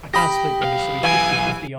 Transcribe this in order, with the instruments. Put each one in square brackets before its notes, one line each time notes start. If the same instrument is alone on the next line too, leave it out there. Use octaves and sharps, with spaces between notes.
[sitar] G4 [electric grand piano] B5 D#6 A#6
[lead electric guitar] B1 F5
[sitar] E3 [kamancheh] G#5